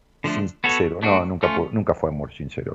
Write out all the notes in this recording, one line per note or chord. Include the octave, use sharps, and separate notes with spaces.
D3 F3 A3 D4
B3 F#4 A4 C#5
A3 D4 F#4
A3 C#4 F4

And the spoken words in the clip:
sincero. No, nunca, nunca fue amor sincero.